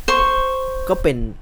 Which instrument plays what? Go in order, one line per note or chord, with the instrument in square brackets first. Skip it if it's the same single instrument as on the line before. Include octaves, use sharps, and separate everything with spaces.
[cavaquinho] C5 C#6